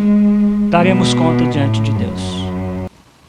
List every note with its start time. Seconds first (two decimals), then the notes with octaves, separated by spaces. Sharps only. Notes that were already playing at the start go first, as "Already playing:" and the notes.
Already playing: G#3
0.79 B2
1.57 A2
1.97 F#2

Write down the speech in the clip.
daremos conta diante de Deus.